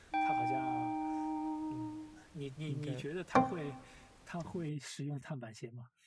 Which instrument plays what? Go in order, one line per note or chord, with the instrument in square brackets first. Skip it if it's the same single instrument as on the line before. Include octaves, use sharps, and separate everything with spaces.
[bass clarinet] D#4 [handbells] G5
[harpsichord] C4